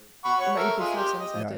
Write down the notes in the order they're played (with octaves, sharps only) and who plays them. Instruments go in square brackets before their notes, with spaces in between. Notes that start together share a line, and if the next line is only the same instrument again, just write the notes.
[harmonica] F#5 B5 C#6
C#5 F#5 C#6
A4 A#4 E5
G#3 F4 G#4
G4 C6
D#5